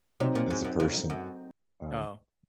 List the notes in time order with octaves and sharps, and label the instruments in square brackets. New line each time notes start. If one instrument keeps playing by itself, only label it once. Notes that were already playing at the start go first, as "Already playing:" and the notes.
[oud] C3 [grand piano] F#3 C4 D#4
[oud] A#2
G#2
F#2
F2
F#2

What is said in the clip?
as a person. Um, oh,